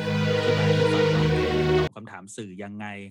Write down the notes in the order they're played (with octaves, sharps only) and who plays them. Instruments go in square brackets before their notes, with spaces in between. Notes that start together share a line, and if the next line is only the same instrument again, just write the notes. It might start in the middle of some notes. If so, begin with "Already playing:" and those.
Already playing: [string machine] G#2 D#3 B4
A#4
D#2 D#3 F#4
F#4